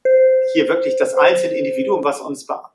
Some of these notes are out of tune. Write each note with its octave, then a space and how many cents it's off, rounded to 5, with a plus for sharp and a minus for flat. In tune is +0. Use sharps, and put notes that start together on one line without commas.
C5 -10
C5 -5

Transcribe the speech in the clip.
hier wirklich das einzelne Individuum, was uns,